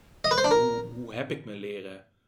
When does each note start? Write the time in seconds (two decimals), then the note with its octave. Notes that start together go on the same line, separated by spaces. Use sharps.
0.24 D#5
0.31 B4
0.38 C5
0.44 D4
0.51 A#4